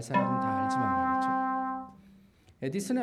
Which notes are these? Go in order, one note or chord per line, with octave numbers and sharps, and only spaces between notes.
G3 C4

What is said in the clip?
사람은 다 알지만 말이죠. 에디슨의